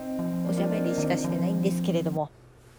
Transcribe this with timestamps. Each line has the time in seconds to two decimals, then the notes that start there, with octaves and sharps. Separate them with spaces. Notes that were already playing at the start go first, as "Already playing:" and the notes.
Already playing: C4 D#4
0.19 F3
0.45 A#3 D4
0.57 D4 F4
0.71 C4 D#4
0.84 A#3 D4
0.97 D#3 C4 D#4
1.24 F3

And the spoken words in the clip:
おしゃべりしかしてないんですけれども、